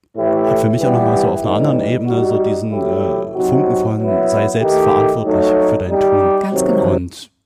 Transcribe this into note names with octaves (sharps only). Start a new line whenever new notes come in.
A2 E3 A3 E4 G4
E3 G3 B3 E4 G4
A2 E3 G3 D#4
G3 D#4 F#4
F#3 A3 E4 G4
C3 F#3 C4 D#4 F#4
F#3 B3 E4
D#3 A3 D#4 G4
F#3 A3 D#4
G3 D#4 G4
C3 D#3 F#3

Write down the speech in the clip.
hat für mich auch nochmal so auf einer anderen Ebene so diesen äh, Funken von sei selbst verantwortlich für dein Tun. Ganz genau. Und